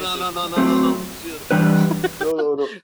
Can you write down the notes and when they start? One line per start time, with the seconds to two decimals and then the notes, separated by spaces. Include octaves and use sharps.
0.57 F#3 A3 C4
1.51 E3 G3 D4 G4 B4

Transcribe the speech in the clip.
Não, não, não, não, não, não, mentira. Não, não, não.